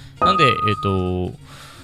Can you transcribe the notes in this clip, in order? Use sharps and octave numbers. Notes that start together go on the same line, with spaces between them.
D#6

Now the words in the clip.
なんでえっ、と